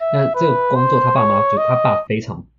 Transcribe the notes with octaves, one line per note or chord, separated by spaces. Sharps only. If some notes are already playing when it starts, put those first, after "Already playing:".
Already playing: E5
B4
C5
C#5
D#5